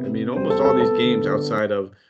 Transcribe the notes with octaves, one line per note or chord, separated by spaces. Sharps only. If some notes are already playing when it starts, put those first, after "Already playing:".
Already playing: C3 B3
C3
G3 C5
A4
C3
A4
B3 A4
D3
D3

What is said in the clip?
I mean, almost all these games outside of